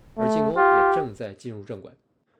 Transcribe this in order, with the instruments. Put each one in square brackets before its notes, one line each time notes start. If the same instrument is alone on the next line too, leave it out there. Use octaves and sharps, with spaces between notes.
[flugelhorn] A3
[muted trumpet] F4 [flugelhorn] G4